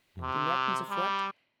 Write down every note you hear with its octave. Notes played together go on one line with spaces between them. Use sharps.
C3
G3